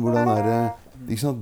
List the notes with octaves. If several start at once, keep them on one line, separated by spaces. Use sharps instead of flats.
D#4
D4
F#4
A#3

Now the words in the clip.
Hvordan er det Ikke sant?